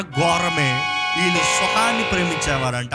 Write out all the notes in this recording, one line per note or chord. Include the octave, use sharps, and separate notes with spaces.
F#5 G#5 C#6
A#4 C5